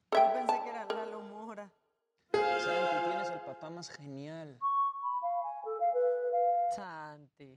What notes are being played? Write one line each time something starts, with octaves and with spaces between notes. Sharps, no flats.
A4 E5 G5
A5
A#4
F4 G#4 C5 F5
C#6
B5
F5
G#5
A4
F5
B4
F5